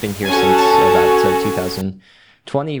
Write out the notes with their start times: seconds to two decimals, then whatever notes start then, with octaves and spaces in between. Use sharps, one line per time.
0.24 C#4 F#4 A4 G#5
0.57 A5
0.91 G#5